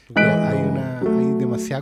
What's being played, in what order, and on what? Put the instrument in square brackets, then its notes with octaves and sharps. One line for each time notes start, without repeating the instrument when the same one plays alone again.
[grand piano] E3 G#3 D#5 F#6 B6 D7
F#3 A3